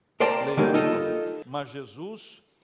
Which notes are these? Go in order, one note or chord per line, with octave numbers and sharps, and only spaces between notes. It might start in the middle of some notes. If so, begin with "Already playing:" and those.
A#4 C5 D5 G5 A5 A#5
D3 F#3 G3 A3 A#3 D#4
D#4 F4 A4 D#5